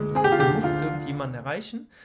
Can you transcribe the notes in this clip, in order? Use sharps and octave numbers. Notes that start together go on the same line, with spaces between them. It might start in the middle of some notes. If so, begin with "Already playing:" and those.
Already playing: D2 G#3
C4 G#4
G4
F4
D3 G4
D2 F4